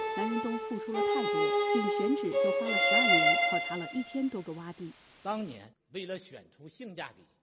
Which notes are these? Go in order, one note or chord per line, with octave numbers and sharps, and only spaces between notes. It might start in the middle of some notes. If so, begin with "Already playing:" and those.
Already playing: A4
G#4
C#5
F5